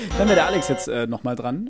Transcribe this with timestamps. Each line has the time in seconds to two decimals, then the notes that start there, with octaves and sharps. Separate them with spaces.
0.11 A#1 A#3 C4
0.27 F#3 C5 E6 F6 A6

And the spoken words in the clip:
Dann wäre der Alex jetzt äh, nochmal dran.